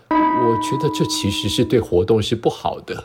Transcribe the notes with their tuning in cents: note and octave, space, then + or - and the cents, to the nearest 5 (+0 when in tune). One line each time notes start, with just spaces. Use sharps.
D#4 +0 B5 -5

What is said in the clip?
我觉得这其实是对活动是不好的。